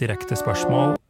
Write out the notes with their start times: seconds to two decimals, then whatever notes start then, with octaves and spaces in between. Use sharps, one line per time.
0.10 F#4
0.30 D4
0.49 F3
0.68 D4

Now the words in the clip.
direkte spørsmål,